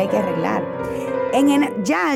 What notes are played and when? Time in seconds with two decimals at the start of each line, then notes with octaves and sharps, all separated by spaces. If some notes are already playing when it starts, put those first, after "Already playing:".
Already playing: C3 F3 C5 D5
0.08 C#4 B4 C#5
0.20 B4
0.29 C#4 A#4
0.50 F3 B4
0.73 C3
0.79 A#4
0.93 C#4
1.07 C5
1.14 C#4 B4
1.22 A#4
1.29 B4
1.36 G3
1.57 A#3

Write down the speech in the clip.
hay que arreglar. En ya